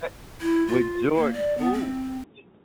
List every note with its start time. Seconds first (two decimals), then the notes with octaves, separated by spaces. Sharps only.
0.41 E4
0.67 F4
1.16 A#3
1.33 D5
1.58 B3
1.73 C4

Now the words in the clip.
with Jordan Poole.